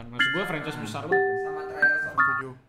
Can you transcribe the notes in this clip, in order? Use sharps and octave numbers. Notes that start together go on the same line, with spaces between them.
F6 G#6 A6 C7 F#7
G4 F#5 A6
G6
C#6 D#6 F6 A6